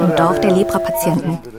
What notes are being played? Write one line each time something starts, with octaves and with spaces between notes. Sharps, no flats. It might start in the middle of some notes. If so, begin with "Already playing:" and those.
Already playing: C#5 G5
E5
F4
G5
C#5
E5
E5
A#5